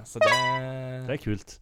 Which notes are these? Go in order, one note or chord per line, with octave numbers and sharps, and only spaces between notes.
D#5
C#5
B5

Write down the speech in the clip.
Så det Det er kult.